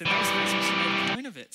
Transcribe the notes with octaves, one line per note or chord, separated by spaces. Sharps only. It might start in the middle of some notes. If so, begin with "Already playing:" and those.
E3 G3